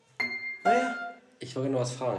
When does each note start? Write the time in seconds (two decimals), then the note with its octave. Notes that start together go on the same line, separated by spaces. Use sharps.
0.20 C7
0.66 F5